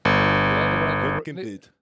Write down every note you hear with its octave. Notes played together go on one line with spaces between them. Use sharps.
G1